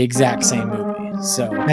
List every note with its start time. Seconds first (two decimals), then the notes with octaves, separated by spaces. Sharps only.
0.15 G#3 C4
0.42 G3 A#3
0.70 G#3
1.12 G3
1.51 C4 D#4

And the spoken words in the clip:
exact same movie. So Now